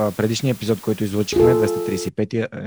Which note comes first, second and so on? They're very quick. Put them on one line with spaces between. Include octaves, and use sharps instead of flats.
G#4 F4 A4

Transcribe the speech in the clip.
предишния епизод, който излучихме, 235-я,